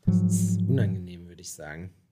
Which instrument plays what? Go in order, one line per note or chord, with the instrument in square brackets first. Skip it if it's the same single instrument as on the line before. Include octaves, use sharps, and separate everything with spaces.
[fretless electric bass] G#2 F3 F#3